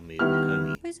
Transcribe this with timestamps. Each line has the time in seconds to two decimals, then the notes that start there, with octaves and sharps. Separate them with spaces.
0.19 D#3 G3 B3 E4 F6